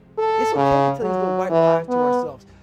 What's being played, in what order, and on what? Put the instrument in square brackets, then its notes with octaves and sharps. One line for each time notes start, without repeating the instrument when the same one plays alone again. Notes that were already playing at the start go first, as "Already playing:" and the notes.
[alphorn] A4
C#3
F#3
E3
B3